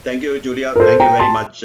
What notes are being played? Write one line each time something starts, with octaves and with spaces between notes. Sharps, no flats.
A#4
A4 C5
G5 A#5
A5 C6